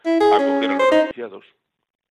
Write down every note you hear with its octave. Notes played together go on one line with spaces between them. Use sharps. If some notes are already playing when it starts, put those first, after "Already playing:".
E4
G#4
C#4
C5
D#4